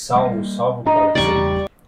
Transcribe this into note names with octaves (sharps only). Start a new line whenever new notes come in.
G3 A#3
D4 D#5 A#5
E2 C#3 G3 D5 C#6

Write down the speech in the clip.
salvo, salvo para sempre?